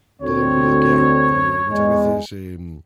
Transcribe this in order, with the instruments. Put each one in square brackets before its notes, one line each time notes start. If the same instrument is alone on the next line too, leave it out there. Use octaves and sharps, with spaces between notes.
[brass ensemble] D2 C4 [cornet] C#5
[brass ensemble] E2 G#3